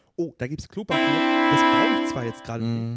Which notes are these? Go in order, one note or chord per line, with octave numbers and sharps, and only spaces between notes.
C4 D4 E4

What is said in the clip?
oh, da gibt es Klopapier, das brauche ich zwar jetzt gerade mm.